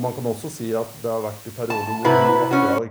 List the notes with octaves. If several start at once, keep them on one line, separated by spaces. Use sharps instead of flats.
A5
C3 E4 F#4 B4
C#4 F#4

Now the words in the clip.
man kan også si at det har vært i perioder hvor de vakla og